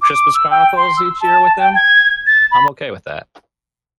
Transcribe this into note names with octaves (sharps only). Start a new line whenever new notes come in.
D6
E6
G5
C6
E6
A5
G5
G#6
A6
B5